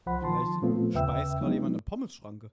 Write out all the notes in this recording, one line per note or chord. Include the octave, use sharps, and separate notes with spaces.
C2 F3 C5 F#5 B5
D#3 F3 A5 C6
A#2 F3 A3 B3 C4 F4
D#2 C#3 B4 E5 G5 E6
F3 F#3 G#3 B3 D4 D#4